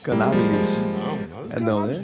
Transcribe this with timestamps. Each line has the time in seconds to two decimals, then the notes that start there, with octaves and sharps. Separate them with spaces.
0.12 G3 A#3
0.23 G#3
0.32 F3 G3
0.53 F3 G#3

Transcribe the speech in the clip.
Canábilis. Não, não É não, cannabis, né?